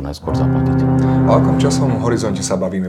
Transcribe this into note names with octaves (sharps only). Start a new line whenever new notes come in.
E2 C3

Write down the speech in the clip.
najskôr zaplatiť. O akom časovom horizonte sa bavíme